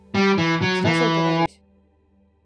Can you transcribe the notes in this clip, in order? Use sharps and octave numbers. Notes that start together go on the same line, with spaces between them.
G3
E3
F#3
E3